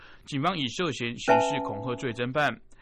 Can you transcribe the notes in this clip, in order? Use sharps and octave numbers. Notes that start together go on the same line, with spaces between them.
C#4 B4 E5 G#5 A5